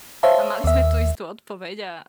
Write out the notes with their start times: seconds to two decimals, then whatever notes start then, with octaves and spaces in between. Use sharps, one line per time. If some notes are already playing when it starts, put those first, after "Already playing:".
0.23 C5 C#5 E5 F5 A5
0.64 D#2 E5